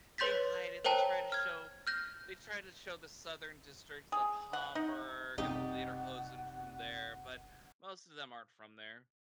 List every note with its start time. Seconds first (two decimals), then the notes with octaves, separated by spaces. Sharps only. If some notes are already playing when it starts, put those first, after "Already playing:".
0.18 B4 C#5 C6 G6 A6 B6
0.84 A#4 C5 C#5 G5 A5 A#5
1.32 F6 G#6
1.87 F6 G6 A#6
4.12 G#4
4.53 F#5
4.75 D#4
5.38 F#1 C2 C3 D#4 G4 F#5